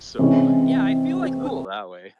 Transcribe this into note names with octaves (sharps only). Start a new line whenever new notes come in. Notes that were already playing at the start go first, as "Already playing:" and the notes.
C3 E3 G#3 C#4